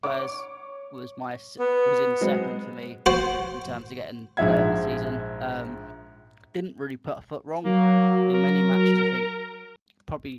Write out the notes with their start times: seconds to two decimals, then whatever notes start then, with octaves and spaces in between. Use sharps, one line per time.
0.03 C#5 D6
1.59 B3
2.21 F#3 G#3 C4
3.06 F#4 C5
4.37 A#1 G#2 F3 E5 F#5 G#6
7.65 F#3 A#3
8.34 A#4